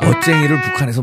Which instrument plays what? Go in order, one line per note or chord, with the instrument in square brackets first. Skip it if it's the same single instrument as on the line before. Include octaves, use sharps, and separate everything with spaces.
[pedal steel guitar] E3
E4
F#4
A#4
F#4